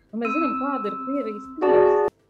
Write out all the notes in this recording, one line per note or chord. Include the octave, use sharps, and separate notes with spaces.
C4 E6
F#4 G#4 D5 A5